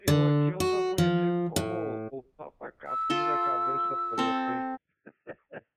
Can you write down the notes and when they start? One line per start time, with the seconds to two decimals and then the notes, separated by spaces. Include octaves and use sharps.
0.08 D3
0.60 F#4
0.98 F3
1.56 A2
2.87 E6
3.10 F4 A4 C6
4.18 C4 A4